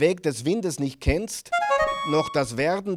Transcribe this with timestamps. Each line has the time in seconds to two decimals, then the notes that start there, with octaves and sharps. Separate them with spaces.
1.53 F5
1.61 G#5
1.70 C#5
1.79 D#5
1.87 C#6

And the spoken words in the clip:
Weg des Windes nicht kennst, noch das Werden